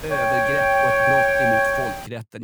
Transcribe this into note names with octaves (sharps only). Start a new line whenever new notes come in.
C#5 G5